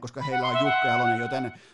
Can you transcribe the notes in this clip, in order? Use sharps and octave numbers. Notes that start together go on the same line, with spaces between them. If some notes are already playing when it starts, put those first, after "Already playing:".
B5
F#5
C6
E5
F#5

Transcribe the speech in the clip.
koska heillä on Jukka Jalonen, joten